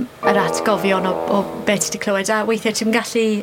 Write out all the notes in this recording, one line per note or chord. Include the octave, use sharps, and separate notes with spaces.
E2 A#4 D#5 D6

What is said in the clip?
yr atgofion o, o beth ti wedi clywed, a weithiau ti'n gallu